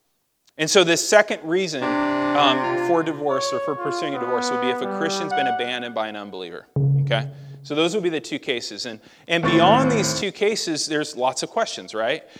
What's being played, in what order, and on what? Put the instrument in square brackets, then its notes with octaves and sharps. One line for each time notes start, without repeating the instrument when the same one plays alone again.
[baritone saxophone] C3 [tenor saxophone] D4
[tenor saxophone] F4
[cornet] C#5
F4
B3
G3
F#5
[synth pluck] C#3
[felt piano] D#2 A2 C4 C#6 A6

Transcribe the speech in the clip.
And so, this second reason um, for divorce or for pursuing a divorce would be if a Christian's been abandoned by an unbeliever. Okay? So those would be the two cases. And, and beyond these two cases, there's lots of questions, right?